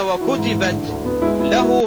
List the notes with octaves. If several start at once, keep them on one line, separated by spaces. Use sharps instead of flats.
F#4
E3 E4
G#2
A1
D3
D2
B3
G#3 E4
B3 E4
E4
F#4